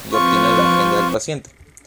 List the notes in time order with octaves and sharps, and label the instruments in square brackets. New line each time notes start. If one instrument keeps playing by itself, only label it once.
[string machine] F3 C4 C5 [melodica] F4 [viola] B4 C#6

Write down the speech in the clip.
y obtiene la agenda del paciente.